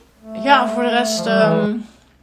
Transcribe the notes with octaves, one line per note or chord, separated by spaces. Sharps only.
A3
F3
G3
E3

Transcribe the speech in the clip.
Ja, voor de rest, ehm,